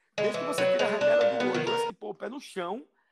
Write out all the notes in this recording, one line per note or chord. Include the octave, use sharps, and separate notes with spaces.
G#3
E3
F#3
G#3
D4
A#2
B3
D#3
A#4